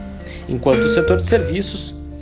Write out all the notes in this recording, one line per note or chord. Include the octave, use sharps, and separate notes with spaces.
A3 A#4
F2
B4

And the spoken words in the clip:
enquanto o setor de serviços